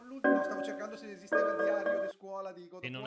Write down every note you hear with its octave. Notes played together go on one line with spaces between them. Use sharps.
C#4 F#4 C#5 D5
E4 A4 C#5 D5
D5
D5